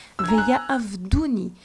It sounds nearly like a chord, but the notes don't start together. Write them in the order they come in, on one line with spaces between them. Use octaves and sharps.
E6 G#6 A#5 G#5 F#6